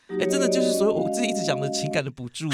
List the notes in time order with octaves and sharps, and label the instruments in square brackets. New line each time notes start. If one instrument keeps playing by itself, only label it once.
[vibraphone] F#3 A#3 D#4 F#4 G4
C#5
D#5
F#3 A#3 D#4 F#4 D5
D#5
G#3 C#4 F#4
G#3 C#4 F#4 F5